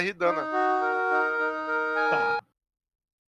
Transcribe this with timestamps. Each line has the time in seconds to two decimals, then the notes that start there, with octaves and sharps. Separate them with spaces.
0.25 D#4
0.52 F#4
0.82 A#4
1.11 D#4
1.39 D#4
1.67 A#4
1.96 G#5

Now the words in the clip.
Ridana. Tá.